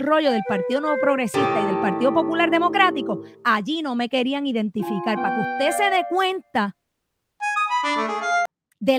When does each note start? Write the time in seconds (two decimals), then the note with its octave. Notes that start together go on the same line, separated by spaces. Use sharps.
0.24 G5
0.45 B4
0.83 C5
1.34 A2 D#3 G4 A4
4.80 F4 G#5
5.17 B3 G5
5.66 D5 F5 C7
7.42 G#5
7.56 D#6
7.70 B5
7.84 D4
7.96 A3
8.08 G#4
8.22 F5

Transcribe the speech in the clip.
rollo del Partido Nuevo Progresista y del Partido Popular Democrático, allí no me querían identificar, para que usted se dé cuenta de